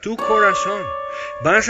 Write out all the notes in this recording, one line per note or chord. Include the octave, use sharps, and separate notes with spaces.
C#5 D5